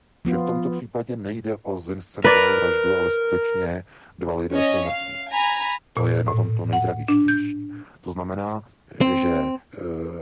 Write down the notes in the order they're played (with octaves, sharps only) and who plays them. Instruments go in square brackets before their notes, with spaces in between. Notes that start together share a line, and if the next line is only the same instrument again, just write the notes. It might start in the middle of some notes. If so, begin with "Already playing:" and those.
[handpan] F3 B3 F4
[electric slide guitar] A#4 [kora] B4 D5
[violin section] C#4 C#5 D#5
F5
G#5 A#5 B5
[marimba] A#2
A2
F#5
D4
G6
[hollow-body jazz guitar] C4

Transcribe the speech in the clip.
že v tomto případě nejde o zinscenovanou vraždu, ale skutečně dva lidé jsou mrtví. To je na tom to nejtragičtější. To znamená, že e,